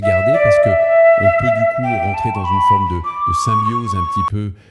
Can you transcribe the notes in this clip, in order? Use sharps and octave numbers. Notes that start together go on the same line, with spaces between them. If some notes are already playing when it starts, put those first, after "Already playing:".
E5
D5
E5
G5
A5
C#6
B5
D6
C#6
C#6